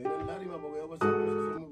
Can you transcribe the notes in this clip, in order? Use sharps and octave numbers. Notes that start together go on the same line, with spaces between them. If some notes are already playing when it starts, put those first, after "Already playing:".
G4
G#2 F#4 A4 D#6 F#6